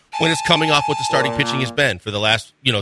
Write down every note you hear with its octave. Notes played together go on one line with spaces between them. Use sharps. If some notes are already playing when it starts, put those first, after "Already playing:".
G#5 A5
A#2